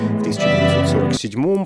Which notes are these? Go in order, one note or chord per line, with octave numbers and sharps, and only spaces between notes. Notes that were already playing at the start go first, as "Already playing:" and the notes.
Already playing: A2 E3 G#3 B3
F#2 C#3 E3 G3 B3 D5 E5